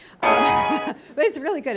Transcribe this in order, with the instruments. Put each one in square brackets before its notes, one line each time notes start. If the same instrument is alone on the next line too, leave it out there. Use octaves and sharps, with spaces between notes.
[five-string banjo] C#4 D#4 G#4 [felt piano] F#5 D#6 C#7 [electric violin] G#5 [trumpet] B5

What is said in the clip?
Um, but it's really good.